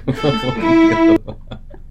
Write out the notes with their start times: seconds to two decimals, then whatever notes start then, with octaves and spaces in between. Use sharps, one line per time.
0.17 A4
0.60 E4